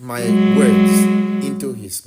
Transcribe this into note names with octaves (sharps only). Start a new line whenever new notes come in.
F#3 G#3